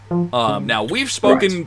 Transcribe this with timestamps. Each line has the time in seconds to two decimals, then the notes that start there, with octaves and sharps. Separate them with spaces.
0.11 F3
0.48 C#3
1.24 C4